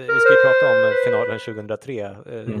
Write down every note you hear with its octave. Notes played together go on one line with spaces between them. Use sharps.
A#4
C5
B4